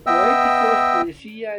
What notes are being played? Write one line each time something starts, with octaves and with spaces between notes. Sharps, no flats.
B3 D#5 E5 G5 E6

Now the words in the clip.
poético es poesía